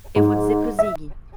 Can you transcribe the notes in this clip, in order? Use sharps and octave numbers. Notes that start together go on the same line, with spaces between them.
G#2
E5